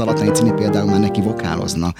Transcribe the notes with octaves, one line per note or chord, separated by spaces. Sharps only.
D#3 A#4
D#3 B4
G3 A#4
D#3 G#4
G3 G4
A#2
A#2
G3